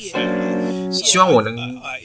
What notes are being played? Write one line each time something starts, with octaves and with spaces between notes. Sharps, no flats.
F#3 A#3 C#4 D4 C5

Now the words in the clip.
希望我能